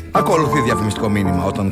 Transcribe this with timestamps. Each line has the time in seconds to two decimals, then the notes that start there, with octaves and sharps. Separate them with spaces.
0.15 D3 D6
0.33 C6
0.43 D2
0.53 C6
0.70 F3 D6
0.97 D2
1.25 C#3